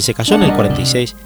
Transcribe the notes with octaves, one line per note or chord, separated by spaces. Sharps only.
D4 F#5
G3 A#4 D#5
D5
C3